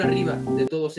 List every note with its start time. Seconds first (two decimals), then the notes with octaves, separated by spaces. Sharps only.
0.03 C2 C3 G3 A#3 G4
0.47 C3 G3 A#3 G4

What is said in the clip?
arriba de todos